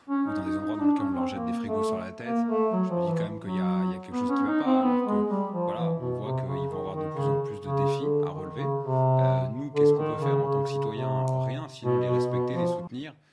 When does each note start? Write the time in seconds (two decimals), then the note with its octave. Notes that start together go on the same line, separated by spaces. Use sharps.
0.09 C#4
0.27 D#4
0.44 D#4
0.61 D#4
0.74 D#4
0.79 D4
0.97 C#4
1.14 C4
1.32 A#3
1.67 A3
2.25 A#3
2.49 A3
2.72 F#3
2.90 F3
3.07 E3
3.42 F#3
4.12 B3
4.29 C#4
4.47 D#4
4.65 C4
4.82 B3
5.06 G#3
5.29 G3
5.52 F3
5.76 E3
5.99 B2
6.23 C3
6.46 C#3
6.69 D#3
6.93 D#3
7.15 C#3
7.63 C#3
7.98 D3
8.32 D#3
8.56 C#3
8.79 C3
9.73 D3
9.97 D#3
10.20 C#3
10.43 C#3
10.67 C#3
10.90 C3
11.83 B2
12.07 B2
12.30 B2
12.53 F3